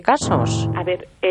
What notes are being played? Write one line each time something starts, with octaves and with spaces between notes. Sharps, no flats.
F2 A2 C3 D#3